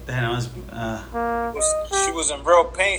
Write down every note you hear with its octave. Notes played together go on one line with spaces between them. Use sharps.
A#3
D#5
G4